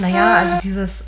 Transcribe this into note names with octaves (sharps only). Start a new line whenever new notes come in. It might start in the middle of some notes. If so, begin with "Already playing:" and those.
F4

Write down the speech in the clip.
naja, also dieses